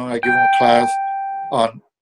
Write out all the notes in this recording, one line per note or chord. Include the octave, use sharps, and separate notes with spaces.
G5